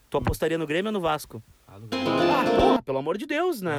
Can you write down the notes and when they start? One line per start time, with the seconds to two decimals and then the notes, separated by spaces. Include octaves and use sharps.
1.92 C4 G#5 C6
2.06 E3 G#3
2.18 D4 F4 D5 A5
2.31 C5
2.46 A3 A#3
2.59 A#3 C4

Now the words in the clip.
Tu apostaria no Grêmio ou no Vasco? Ah, no Grêmio, né? Ah, porra, pelo amor de Deus, né?